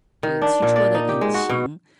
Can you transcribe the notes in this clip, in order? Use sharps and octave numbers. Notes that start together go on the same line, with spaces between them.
D#3
D4
A#2
D5
D#4
G4
G#3
F#4
B2